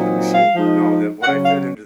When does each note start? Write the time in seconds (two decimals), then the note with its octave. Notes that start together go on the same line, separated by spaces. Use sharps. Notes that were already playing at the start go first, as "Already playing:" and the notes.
Already playing: A#2 F#3 C4 D#4
0.34 F5
0.56 F3 G#3 D#4
1.22 C#3 F#3 C#4 F#5
1.45 F5